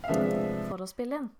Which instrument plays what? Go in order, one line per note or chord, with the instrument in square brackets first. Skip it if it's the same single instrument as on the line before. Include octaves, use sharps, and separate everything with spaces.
[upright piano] F5
C3 F3 G#3 B3 D4 E5